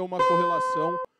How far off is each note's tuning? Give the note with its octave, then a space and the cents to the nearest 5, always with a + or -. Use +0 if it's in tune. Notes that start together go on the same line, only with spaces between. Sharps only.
C5 -30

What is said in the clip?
uma correlação